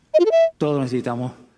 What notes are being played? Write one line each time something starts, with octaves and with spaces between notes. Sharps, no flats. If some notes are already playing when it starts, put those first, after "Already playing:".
D#5
F4
A4
E5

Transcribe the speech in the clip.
Todos necesitamos